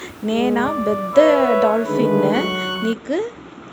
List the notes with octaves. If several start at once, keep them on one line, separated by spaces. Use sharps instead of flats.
G#3
D5
B4 C#5 E5
D3 D#3 G#3 A3 B4
F#3 C#6 F#6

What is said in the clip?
నేనా? పెద్ద డాల్ఫిన్. నీకు